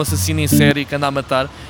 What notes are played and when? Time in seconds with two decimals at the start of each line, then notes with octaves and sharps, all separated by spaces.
0.08 F#2
0.51 D3 A3 D4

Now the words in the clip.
assassino em série que anda a matar.